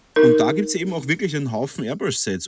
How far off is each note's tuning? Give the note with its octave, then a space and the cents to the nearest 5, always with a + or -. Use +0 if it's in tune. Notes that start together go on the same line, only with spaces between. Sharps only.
D#4 +0 A#4 +0